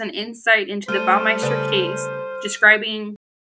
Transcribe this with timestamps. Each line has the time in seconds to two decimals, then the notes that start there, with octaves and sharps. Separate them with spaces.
0.88 G3 A3 A4 C5 F6 D#7
1.42 C#3 B4 D5